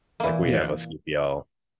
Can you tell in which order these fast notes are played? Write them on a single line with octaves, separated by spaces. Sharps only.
A#3 E3 A#2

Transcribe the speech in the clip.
Like we have a CPL.